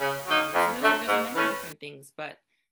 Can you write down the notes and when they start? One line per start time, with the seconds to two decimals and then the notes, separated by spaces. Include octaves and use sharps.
0.01 C#3
0.27 F#3 A#3 D#4
0.54 F2
0.81 D3 F#3 A3
1.08 G#2
1.35 E3 A3 C#4